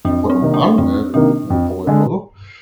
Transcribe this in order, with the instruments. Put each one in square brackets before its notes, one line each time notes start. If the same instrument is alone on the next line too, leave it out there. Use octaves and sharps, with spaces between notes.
[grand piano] F2 [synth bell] D4
[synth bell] C4
[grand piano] C3 D#3 A#3 D#4
[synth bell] D4
[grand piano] F2 [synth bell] C4
[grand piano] C3 D#3 A#3 D#4 [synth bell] D4
[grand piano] F2
D3 G#3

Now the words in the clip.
que fueron mal, eh, hubo un poco de todo.